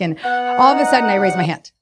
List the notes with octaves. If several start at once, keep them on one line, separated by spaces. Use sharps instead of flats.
B3 F#5
D#4
C3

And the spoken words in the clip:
And all of a sudden I raised my hand.